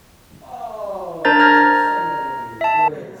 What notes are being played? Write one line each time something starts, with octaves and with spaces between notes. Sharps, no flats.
D4 A#4 C5 A#5 G6 A6
A#5 F6 G#6 A#6
E5 A5